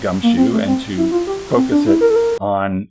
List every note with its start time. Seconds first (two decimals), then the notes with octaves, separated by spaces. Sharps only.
0.23 A#3
0.37 C4
0.52 A3
0.67 C4
0.97 E4
1.12 F4
1.27 G4
1.56 C4
1.71 D4
1.86 E4
2.01 A#4
2.10 A4
2.16 A#4